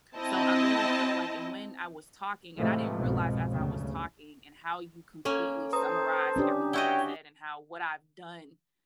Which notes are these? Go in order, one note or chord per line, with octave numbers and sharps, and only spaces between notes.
C4 E4 D#5 A5
A2 C3 E3 F3 G#3 A3
C2 F2 G#2 B2 F3
G1 D2 C#3
A#3 C#4 A4 G#5
A4 B4 C5 A#5 D#6
C#4 D4 G4
E4 F#4 C#5 D#5 F#5 G5 G7